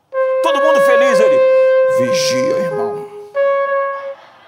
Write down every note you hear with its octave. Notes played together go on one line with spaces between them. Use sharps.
C5
C#5
C5
C5
G#4
C#5
C#5